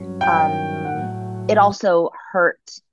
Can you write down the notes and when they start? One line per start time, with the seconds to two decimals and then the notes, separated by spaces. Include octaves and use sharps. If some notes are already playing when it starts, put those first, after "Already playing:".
Already playing: G2 F#3 C#4
0.21 G5
0.85 A2 F#3 A3 F#5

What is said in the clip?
um, it also hurt